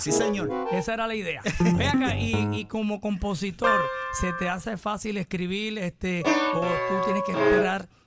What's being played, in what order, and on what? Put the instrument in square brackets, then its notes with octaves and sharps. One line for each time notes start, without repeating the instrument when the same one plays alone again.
[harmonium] C3 G#3 A#3 E4 G#4
G#4 B4 C#5 D5
G#2
C4 F#4 B4 F5
A#4 G5 A5
[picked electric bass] F3
F#1
C4
G1
G#2
[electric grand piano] C5 D6 F6 A6
[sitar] B3 D4 D#4 [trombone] C#5
[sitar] B2
G#2 C3 G#3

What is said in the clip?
Sí, señor. Esa era la idea. Ve acá, y, y como compositor, ¿se te hace fácil escribir este o tú tienes que esperar